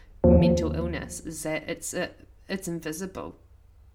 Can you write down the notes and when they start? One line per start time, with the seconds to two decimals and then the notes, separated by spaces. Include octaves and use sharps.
0.24 D#2 F3